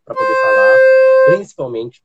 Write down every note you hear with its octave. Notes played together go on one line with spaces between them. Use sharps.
C5